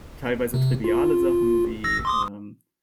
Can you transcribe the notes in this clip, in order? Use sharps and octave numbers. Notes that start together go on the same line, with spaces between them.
C3
F4
A1 E6 A#6
C6 D6 D#6